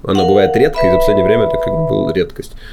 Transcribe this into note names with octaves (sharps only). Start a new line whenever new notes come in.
A#4 F5 F#5
B4 E5 B5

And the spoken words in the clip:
Оно бывает редко, и за последнее время это как бы была редкость.